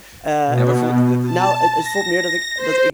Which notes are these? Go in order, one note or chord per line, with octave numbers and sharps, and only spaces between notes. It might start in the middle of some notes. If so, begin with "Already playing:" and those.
B2
A5
A#6
C5